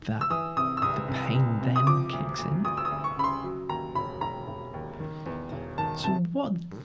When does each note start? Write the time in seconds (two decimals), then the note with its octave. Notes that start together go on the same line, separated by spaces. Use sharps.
0.21 E6
0.30 E3 D#6
0.57 C3 D#6
0.77 E6
0.82 C2 D#6
1.08 C2
1.34 C2
1.61 C3
1.76 D#6
1.87 F3 D6
2.13 D2
2.39 D2
2.65 D2 D#6
2.77 E6
2.85 D#6
2.91 D2
3.04 C#6
3.17 C#3 B5
3.24 C6
3.43 F#3
3.69 D#2 A#5
3.95 E1 B5
4.21 E1 A#5
4.48 E1
4.74 D#2
5.00 D#3
5.26 E2
5.52 E1
5.78 D#3 A5
6.04 C3 A5